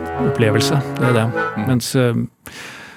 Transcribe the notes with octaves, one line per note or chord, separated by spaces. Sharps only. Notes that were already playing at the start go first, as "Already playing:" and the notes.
Already playing: E2
C#3
C#3
E2
C#3
A2 G#4 A#4
E3
A4 B4
A2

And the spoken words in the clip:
opplevelse, det er det. Mens eh, eh,